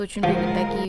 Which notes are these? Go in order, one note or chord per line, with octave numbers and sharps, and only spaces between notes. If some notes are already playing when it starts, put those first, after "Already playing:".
F3 G#3 A#4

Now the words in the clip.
очень любит такие